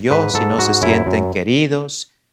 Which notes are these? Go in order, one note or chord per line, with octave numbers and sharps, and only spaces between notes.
G#2 B4
G#2 A4
G#2 F#4
F#2 E4
F#2